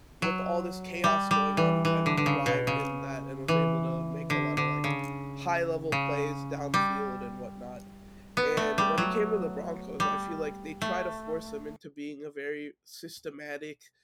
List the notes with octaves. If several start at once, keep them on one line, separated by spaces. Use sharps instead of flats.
F#3
G3
G3
E3
E3
D3
D3
C#3
B2
C#3
E3
D3
D3
C#3
C#3
G3
B3
A3
G3
F#3
G3
A3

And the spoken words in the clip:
with all this chaos going on, he kind of thrived in that and was able to make a lot of like high level plays downfield and whatnot. And when he came to the Broncos, I feel like they try to force him into being a very systematic,